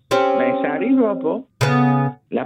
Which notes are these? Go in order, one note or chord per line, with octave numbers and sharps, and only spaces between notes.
C4 C#4 G4
C#3 B3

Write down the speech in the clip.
ben ça n'arrivera pas. La